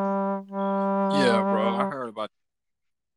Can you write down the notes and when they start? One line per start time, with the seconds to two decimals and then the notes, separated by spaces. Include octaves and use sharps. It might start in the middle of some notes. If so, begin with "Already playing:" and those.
Already playing: G3
0.46 G3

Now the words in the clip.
Yeah, bro. I heard about